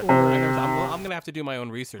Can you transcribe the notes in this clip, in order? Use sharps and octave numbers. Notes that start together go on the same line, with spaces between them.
C3